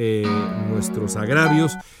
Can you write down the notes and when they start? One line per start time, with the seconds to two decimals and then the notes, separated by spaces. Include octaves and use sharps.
0.25 F#2 A3
1.45 F#5 A5 F#6